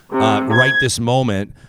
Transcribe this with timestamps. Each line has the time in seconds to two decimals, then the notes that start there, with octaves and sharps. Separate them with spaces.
0.13 C3
0.53 G#6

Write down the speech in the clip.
uh, right this moment.